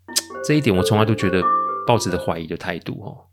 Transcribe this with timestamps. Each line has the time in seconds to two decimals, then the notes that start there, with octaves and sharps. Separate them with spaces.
0.08 E4
0.30 G4 C5
0.53 E4
0.75 A4 C5
0.97 D4
1.20 G4 C5
1.42 E4 D6
1.65 G4 B4
1.87 F4
2.09 C5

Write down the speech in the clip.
这一点我从来都觉得抱持着怀疑的态度哦。